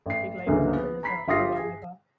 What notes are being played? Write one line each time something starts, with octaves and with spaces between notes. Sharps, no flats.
A1 C7
C#2 D3 E3 F#3 G#3 A#3
B3
A#5 B5 B6 C7
G1 F4 G4 D#6 A#6 C7
G#4